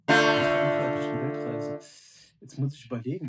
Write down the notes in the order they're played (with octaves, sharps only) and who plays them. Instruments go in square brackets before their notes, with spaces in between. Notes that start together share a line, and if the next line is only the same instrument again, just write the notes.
[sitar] D3 A3 F4